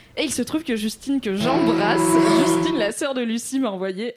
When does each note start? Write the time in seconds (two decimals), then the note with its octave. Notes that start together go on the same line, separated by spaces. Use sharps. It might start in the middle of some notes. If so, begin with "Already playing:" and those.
1.41 A2 E3 F3 E4
1.74 F#3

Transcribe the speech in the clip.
Et il se trouve que Justine, que j'embrasse, Justine, la sœur de Lucie, m'a envoyé